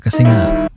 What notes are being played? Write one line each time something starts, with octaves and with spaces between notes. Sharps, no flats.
D#4
D#2 D#3 G3 E4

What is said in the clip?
Kasi nga,